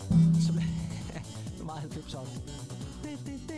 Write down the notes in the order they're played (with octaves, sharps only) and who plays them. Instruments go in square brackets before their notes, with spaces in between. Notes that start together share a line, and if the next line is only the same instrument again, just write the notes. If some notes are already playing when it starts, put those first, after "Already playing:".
[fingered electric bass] E3 G3